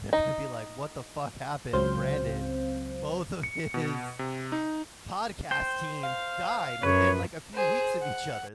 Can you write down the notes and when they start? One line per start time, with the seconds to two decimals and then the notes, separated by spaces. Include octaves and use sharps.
0.13 D#4
1.73 C#2 F#3 C4 C5 F5 G6
3.43 C#7
3.74 B2
4.19 C3
4.52 D#4
5.51 C5 G5
6.03 F5
6.83 F#2 B4 C#5
7.53 G#4 C5
8.02 F#5